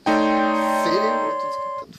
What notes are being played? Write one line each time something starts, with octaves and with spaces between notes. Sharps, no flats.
A3 D#4 C#5 D5 G5 C6